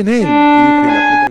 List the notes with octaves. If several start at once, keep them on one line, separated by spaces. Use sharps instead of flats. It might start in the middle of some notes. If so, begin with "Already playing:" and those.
D4
G#5